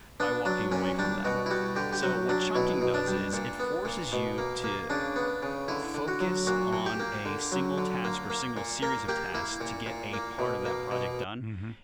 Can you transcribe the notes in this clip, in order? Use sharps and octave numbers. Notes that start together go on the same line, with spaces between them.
B3 D4
F#3 D4
A#2 C#4
G3 D4
B2 F#4
E4
G3 F#4
D3 G4
G4
F#3 F#4
F#3 D4
B2 E4
B2
D4
G3
A#2
B3
A#2
B2
A#3
A#3
C#3 D4
B3
C#3
D3 E4
D3
F#4
F#3
A#2 F#4
A#2
G4
A#3
D3
F#3
D3
A#3
A#3
A#2
A#3 A#4
A#3 G4
A#3 E4
A#2
A#2
A#3
B2
A#3
B2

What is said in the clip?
by walking away from them. So what chunking does is it forces you to focus on a single task or single series of tasks to get a part of that project done mm-hmm.